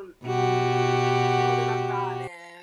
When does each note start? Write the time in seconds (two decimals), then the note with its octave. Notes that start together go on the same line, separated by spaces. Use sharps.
0.24 B2 F#4 G4